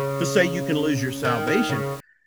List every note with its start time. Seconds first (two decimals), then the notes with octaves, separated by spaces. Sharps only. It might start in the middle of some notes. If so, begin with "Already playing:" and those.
Already playing: C#3
1.25 D#3
1.47 D#3
1.69 C#3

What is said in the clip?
to say you can lose your salvation.